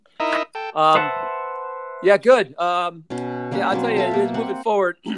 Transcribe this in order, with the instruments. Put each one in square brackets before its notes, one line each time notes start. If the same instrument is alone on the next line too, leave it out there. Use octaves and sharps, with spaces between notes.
[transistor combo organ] D#4 E4 A#4 D#5 E5
A4 G5
[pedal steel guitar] B4 C5 E5 F#5 A5
[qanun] B2 C#4
G3 A#3 C#4 B4
B2 F#3 C4
A4 E5 F5
B2 A#3
C4 F#5